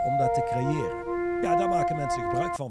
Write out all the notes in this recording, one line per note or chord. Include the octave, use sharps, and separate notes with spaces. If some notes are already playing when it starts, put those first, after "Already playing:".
Already playing: F5
A#4
F4
F4
F5
F4
F5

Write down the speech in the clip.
om dat te creëren. Ja, daar maken mensen gebruik van